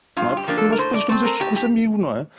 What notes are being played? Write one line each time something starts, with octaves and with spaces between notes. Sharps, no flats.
G2 F4
G4
F3 A#3 D4
A4
A#4
A2 C5
D5
A3 C4 C5
A#4
A2 G4
G4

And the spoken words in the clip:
Não é? Porque nós depois temos este discurso amigo, não é?